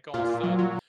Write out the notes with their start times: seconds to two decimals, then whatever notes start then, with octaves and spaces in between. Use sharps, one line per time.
0.14 A#2 F4
0.29 A#2
0.43 F#3
0.59 F#3